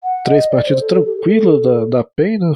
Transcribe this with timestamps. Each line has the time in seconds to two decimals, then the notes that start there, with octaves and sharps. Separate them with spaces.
0.04 F#5
0.27 D#5
0.50 D5
0.66 C5
0.81 A4
0.96 A4
1.06 G4
1.17 A4